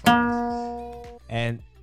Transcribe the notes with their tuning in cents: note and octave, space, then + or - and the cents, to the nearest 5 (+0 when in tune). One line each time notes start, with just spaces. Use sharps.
A#3 +40